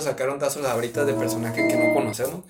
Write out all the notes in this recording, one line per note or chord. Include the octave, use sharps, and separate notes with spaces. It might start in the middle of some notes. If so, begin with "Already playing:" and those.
A#2 F#3 A3 E4
E2 G3 D#4 E4 C7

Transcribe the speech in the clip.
sacaron tazos ahorita de personajes que no conocemos.